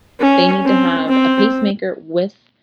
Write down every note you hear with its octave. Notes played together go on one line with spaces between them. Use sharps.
C#4
C4
C4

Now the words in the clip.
They need to have a pacemaker with